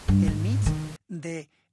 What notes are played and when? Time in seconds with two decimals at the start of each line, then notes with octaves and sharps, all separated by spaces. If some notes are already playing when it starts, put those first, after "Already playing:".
0.08 G2
0.27 G#2
0.66 D#3